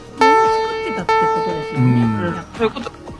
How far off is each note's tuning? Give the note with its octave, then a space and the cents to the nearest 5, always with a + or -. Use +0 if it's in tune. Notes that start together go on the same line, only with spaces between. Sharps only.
A4 +10
A4 +10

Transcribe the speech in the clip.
物を作ってたってことですよね。うんそういうこと、